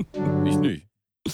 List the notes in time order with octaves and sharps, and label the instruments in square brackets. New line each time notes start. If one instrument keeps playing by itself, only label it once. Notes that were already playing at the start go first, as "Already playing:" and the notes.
[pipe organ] G2 D3 F#3 D4